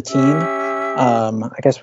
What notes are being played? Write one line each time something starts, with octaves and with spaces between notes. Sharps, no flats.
C#4 G4 E5 E6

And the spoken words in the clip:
team. Um, I guess